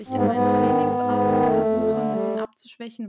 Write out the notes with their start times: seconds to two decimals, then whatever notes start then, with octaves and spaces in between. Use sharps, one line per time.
0.08 G#2 C4
0.16 B3
0.23 A#3
0.30 G#2 B3
0.52 D#3
0.74 G#2
0.97 G#2
1.20 D#3
1.42 F2 A3
1.65 F2
1.87 D3
2.09 G3